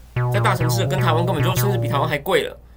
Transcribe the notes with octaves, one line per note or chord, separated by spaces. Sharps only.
B2
A#2
B2
B2
A#2
C#3
B2
A#2
B2
B2
B2
A#2
B2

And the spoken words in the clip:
在大城市跟台湾根本就甚至比台湾还贵了。